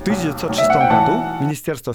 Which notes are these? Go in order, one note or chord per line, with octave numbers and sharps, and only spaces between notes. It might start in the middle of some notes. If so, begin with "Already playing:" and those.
Already playing: D#2
B1
B1
E5
F#5
G5
E3 F#5 A5